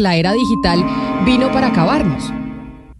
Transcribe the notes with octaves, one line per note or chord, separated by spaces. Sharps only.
C#4 C6
C3 D#3 A3